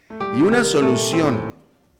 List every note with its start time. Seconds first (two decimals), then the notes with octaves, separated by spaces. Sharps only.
0.10 A3
0.20 G3 G4
0.41 C3
0.52 D#3
0.82 A#2 A3
1.13 C4
1.23 A2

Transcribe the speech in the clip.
y una solución